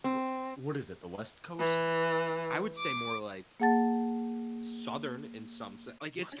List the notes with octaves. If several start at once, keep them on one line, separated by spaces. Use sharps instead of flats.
C4
E3
D6
A#3 G#4 F#5 A5 A6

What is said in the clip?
What what is it? The West Coast? I would say more like southern in some sense. Like it's What?